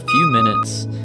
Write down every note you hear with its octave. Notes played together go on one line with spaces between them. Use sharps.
D#6